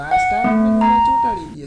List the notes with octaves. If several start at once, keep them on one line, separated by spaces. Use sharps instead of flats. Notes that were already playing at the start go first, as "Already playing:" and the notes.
F#5
A3
A#5